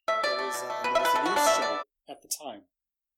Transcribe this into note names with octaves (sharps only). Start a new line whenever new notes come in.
A3 E5
B2 D5
A3
B2
A3
B2 B4
E5
A3
B4
B2 A4
F#4
B3
D4
B2 E5
B3 D5